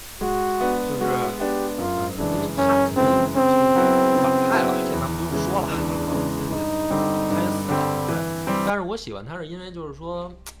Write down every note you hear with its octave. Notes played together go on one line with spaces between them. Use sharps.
G#3 F#4
B3 D4
G#3 F#4
B3 D4 G4
F#2 F4
C#3 E3 G#3 D4
F#2 C#4
C#3 E3 G#3 C4
C#3 C4
F#3 B3 E4
C#3
F#3 B3 E4
E2
C#3 E3 G#3
E2 D4
C#3 E3 G#3
G2 D#4
D3 G3 C4
G2
D3 G3 C4
E3
G3 C4